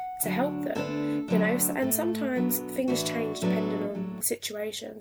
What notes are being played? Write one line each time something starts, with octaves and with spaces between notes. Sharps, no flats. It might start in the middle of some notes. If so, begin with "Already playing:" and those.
Already playing: F#5
D2 D3 F#3 D4
D2 D3 B3 D4 A4
D2 D3 F#3 D4
A2 A3 E4 A4
B2 F#3 B3 D4
A2 E3 D4 F#4
A2 F#3 B3 D4 A4
A2 F#3 D4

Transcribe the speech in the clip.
to help them, you know. And sometimes things change depending on the situation.